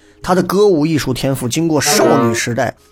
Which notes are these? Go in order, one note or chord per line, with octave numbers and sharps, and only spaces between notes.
D3
G#3
C3
A#2